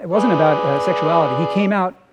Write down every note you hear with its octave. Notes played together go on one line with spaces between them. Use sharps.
G#4 B4 D5